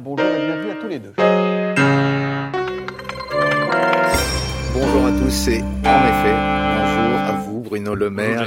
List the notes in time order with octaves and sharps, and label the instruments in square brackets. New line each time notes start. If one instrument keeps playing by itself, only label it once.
[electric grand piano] D#4 A#4 C5 D5
F#3 G#4 C5 D#5
A1 C#3 F6 G6 C7 E7
F#4
[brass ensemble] D2 D5
E3 F#3 B3 E4 F4 A#4
[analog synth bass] G3 [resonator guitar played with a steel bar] D4 A#4
[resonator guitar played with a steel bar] A#2 G5 [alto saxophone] D3 [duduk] C4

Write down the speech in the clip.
Bonjour et bienvenue à tous les deux. Bonjour à tous, c'est en effet Bonjour à vous, Bruno Le Maire.